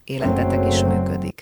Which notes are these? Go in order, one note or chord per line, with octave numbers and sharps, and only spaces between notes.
F#1 F#2 F#3 A3 C4